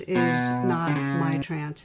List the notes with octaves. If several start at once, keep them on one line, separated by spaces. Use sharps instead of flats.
B2
D3
C#3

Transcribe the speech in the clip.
is not my trance,